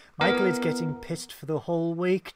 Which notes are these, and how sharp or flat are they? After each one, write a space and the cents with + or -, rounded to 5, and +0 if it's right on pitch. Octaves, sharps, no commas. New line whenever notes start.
B3 +0 E4 +30 A#4 +0